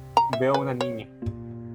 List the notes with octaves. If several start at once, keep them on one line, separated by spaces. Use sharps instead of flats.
A#5
E5
B4
C#5